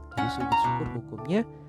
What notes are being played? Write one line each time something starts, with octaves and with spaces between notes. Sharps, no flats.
C#4 F#5
C#4
A#5
B2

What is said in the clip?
Jadi sujud syukur hukumnya